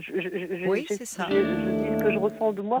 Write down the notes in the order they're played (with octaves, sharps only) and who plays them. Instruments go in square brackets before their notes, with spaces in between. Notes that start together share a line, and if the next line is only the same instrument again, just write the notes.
[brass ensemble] D#2 A3 [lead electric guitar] D4 E4